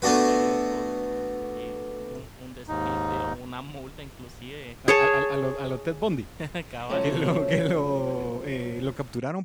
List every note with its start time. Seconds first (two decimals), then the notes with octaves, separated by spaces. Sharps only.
0.02 A3 B3 D4 F#4 B4
2.68 D#2 G#2 D#4
4.88 G#4 C#5 A5
6.89 C3 F3 F#3 A3 C4 C#4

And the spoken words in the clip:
que han caído por eh, un, un despiste o una multa inclusive a, lo, a lo Ted Bundy, que lo, que lo, eh, lo capturaron